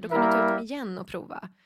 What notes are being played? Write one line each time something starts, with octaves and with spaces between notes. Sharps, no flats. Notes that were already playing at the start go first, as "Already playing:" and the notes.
G3 A#3 E4 A#4 E5